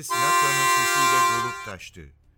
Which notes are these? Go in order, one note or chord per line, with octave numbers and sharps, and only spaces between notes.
F4 G4 C6